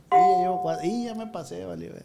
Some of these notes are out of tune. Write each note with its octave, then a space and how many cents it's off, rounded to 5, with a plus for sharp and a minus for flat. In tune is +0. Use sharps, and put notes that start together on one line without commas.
G4 +0 F#5 -30 C6 -25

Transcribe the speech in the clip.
Y ya llevo cuatro, y ya me pasé, vale.